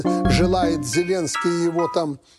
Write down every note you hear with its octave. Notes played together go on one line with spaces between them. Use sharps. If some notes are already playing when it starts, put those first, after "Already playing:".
F#3 D4 F4 C5 F5 C#6
G#1 F#2 F#3 G3 F5 G#6
D4 C6
G6 C#7 D#7
A#5 D6 E6 F6 G#6 B6
B5 D#6